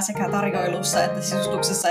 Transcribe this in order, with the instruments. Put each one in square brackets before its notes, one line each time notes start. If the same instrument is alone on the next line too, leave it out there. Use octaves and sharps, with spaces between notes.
[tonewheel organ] D3 F3 G#3 [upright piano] A#4
[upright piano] G#4
A#4
D5 F5
C5 D#5
C5 D#5
G#4 C5
A#4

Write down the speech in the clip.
sekä tarjoilussa että sisustuksessa